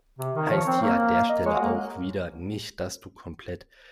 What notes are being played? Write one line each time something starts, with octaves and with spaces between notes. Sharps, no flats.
C3
D#3
F3 C#5
C4
A#3
F5
D#5
G#3 C#5
F#4
A#3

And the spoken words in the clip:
Heißt hier an der Stelle auch wieder nicht, dass du komplett